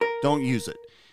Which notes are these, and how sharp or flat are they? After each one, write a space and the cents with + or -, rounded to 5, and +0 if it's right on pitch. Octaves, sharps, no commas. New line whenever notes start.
A#4 +0